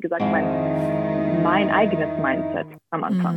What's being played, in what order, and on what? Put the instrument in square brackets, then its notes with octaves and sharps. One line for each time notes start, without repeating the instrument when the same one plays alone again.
[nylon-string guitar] F2 G#2 [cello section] D#3 [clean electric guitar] G#3 C4 [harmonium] D#4 E4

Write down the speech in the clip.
gesagt, mein, mein eigenes Mindset am Anfang.